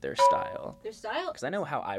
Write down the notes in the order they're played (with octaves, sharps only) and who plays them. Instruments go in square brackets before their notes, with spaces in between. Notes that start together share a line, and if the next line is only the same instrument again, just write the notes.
[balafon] C#5 B5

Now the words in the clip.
their style? Their style, Because I know how I